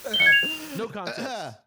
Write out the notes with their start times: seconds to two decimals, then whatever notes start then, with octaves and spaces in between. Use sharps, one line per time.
0.14 G7
0.20 C#7
0.26 G#6
0.32 F7